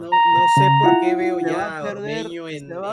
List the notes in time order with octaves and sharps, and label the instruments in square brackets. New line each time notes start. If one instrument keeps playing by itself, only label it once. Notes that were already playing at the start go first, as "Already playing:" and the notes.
[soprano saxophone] A#5
[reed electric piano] C#3
E4 F4 F#5